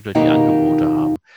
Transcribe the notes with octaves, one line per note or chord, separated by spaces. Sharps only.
F2 B2 D#3 A#3 D#4 G4